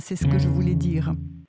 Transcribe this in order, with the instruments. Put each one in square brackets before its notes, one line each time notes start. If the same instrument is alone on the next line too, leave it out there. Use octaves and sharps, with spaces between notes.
[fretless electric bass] E2 C#3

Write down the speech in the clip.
C'est ce que je voulais dire.